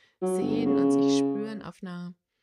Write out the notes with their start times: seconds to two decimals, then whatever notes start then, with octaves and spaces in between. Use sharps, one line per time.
0.22 F#3
0.41 G1
0.66 C#3